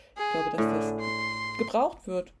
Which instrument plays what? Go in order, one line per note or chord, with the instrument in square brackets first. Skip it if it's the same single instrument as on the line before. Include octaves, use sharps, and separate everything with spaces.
[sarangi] G#4
[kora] A2 [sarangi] D3
[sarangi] C6